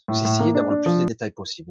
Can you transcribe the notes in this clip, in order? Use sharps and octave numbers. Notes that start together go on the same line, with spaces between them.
A2
A2
A#3
D4
D4
F3